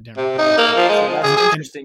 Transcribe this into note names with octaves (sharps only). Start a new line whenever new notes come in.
C3
D#4
A#3
F3
G#3
F3
G#4
G#4